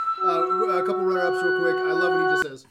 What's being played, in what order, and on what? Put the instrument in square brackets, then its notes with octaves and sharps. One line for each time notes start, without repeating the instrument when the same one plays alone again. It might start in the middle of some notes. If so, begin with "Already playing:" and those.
Already playing: [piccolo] E6
[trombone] F#4
[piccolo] E6
F#6